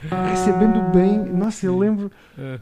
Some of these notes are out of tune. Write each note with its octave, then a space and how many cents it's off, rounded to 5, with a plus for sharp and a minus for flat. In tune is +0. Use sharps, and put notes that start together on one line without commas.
F#3 -5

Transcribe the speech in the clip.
recebendo bem. Nossa, eu lembro, Aham.